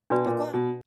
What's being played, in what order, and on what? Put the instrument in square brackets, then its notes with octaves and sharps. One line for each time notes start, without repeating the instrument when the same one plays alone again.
[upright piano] B2 [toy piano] D4 F#4 B4 D5
[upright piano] A#2
B2